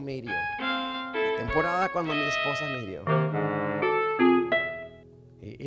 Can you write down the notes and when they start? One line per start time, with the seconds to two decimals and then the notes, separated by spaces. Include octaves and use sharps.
0.26 G#5
0.58 C4 F5
1.13 E4 A4
1.47 C#5
2.05 D#5 E5
3.07 C3 D#3 A#3
3.32 G#2 D3
3.82 F#4 A4
4.19 C4 F4 G#4 A5
4.52 E5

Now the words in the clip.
me hirió. La temporada cuando mi esposa me hirió. Y,